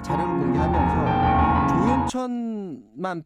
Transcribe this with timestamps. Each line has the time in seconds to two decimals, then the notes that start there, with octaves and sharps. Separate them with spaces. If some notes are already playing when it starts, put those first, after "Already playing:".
Already playing: F#1
0.09 F3 G#5 A#5
0.26 C#3
0.42 E2
0.58 F1 G5 A5
0.74 F1 G#5 A#5
0.90 B2
1.06 E2 G5 A5
1.23 F#1 G5 A5
1.38 F#1 G#5 A#5
1.55 C#3 A5 B5
1.71 E2
1.87 G#5 A#5